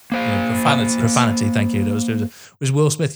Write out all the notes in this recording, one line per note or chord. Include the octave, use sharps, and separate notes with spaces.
A#3 C5 F5